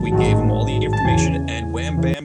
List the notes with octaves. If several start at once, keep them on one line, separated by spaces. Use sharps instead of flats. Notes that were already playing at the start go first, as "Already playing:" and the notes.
Already playing: A1 G#2 D#3 F#3 A5
A1 G#2 D#3 F#3
A5
E2 C#3 E3 G#5
C#3 E3